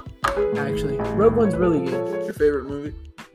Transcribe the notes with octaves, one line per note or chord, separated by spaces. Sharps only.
C#5
G#3 G#4 B4
A2
G#3
G#3
A1
A2
A2
F3 C#5
B4
F3 A4
F3
F3 A4 C#5
G#3
C#5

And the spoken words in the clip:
Actually, Rogue One's really good. Your favorite movie?